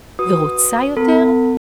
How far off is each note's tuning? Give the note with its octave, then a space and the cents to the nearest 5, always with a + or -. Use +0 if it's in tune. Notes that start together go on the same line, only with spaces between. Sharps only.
F#4 +0 B4 +0 D#6 +0
C4 -40 A4 +45 B5 +0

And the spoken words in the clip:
ורוצה יותר?